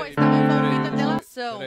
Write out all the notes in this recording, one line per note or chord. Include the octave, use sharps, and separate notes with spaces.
D3 A3 C4
D3 A3 C4